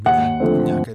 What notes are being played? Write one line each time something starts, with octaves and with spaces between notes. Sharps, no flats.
D#2 F#5
D3 F3 A3 C4